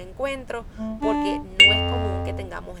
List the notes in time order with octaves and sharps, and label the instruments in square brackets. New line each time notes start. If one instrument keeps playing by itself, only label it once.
[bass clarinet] A3
D4
[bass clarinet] F2 [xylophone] C#7 [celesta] F7